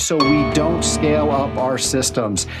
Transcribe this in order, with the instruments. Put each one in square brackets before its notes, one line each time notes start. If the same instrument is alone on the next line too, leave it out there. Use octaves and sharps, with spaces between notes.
[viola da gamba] A2 D3 A#3 [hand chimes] G4 E5 [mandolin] C#6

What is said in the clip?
so we don't scale up our systems.